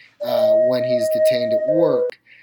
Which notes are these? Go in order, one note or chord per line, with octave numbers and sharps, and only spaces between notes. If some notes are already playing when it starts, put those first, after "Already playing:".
D5
E5
D#5
C5
B4